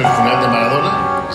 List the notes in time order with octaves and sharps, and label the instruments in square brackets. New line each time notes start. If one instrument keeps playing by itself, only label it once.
[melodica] F#3 C#4 G4 C#5 [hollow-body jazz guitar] F#5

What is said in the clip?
el funeral de Maradona,